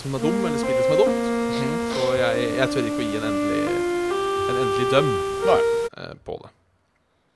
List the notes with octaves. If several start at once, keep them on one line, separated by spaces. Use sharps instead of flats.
A#3
C4
A#3
C4
D4
D4
F4
G4
A#4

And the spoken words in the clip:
som er dum, eller spillet som er dumt. Mm. Så jeg, jeg tør ikke å gi en endelig, en endelig døm Nei. eh, på det.